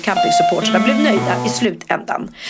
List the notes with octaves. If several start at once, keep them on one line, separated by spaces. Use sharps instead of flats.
F5
A3
B2